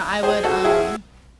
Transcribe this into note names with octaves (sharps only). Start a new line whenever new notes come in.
G#4 C5
F#4 A4
E4 G#4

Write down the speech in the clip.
I would, um,